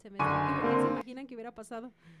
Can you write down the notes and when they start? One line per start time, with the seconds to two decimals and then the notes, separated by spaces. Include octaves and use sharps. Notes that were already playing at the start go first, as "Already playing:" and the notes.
0.19 F#1 D3 G#5 C#6 D6 D#7
0.62 D3 A#3 C4